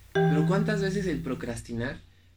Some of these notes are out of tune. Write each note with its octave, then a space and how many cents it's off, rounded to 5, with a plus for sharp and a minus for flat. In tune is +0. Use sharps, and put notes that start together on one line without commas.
E3 -5 G4 +0 G5 +0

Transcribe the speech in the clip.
pero cuántas veces el procrastinar